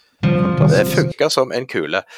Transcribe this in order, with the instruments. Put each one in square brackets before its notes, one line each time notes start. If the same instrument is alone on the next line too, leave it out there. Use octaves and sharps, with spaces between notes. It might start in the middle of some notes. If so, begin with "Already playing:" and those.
[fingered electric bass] C3 D#3 G3 C4 [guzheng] F3
[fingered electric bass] C3 D#3 G3 C4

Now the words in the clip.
Det Fantastisk. funka som en kule.